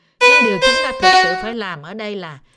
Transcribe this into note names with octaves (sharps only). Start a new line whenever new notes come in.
B4
C5
F#4